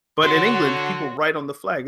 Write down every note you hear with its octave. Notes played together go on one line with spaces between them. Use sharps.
D3 F#4 C#5 C6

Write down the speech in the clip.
But in England, people write on the flag.